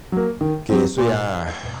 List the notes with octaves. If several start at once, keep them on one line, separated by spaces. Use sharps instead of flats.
F#3 A#3
D#3
F#3 C4
A#2